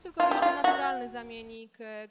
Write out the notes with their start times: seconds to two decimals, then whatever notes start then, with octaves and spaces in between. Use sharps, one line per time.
0.20 F4
0.31 G4
0.42 F4
0.64 F#4